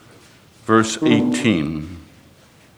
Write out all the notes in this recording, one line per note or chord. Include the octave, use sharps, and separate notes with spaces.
D#3
D3
B2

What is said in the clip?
verse 18.